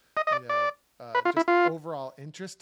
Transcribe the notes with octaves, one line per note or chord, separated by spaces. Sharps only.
D#5
D#5
D5
D5
B4
F4
E4
F4